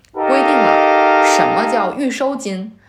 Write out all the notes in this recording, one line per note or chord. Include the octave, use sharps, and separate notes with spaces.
D#4 G4 A4 A#4 D#5 F5